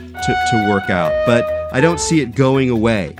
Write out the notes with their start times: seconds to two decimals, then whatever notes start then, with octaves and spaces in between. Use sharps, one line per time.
0.18 F#5
0.96 D#5
1.79 A4